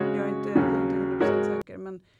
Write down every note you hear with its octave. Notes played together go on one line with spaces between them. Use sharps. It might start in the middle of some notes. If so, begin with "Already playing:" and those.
Already playing: C#3 G#3 F#4 C#5
D#2 C#3 F#3 C#4 F#4
G#2 G#3 F#4 A#4 C#5